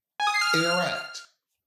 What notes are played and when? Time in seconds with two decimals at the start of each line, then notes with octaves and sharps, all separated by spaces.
0.20 G#5
0.27 D#6
0.34 C7
0.41 F6